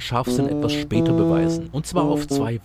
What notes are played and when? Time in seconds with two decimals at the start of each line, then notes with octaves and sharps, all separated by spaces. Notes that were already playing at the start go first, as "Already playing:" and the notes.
0.27 B2
0.38 C#3
0.49 D3
0.95 E3
1.97 D3
2.31 C#3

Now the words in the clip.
Scharfsinn etwas später beweisen, und zwar auf zwei